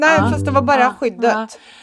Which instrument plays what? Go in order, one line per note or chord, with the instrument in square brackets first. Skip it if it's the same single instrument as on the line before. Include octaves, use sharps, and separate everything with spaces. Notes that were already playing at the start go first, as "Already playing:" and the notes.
[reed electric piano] G2